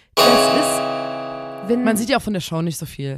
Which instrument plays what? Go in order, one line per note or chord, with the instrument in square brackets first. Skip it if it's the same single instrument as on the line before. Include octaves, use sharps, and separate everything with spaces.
[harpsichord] C#3 E3 C4 D#4 G#4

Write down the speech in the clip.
das ist, wenn. Man sieht ja auch von der Show nicht so viel.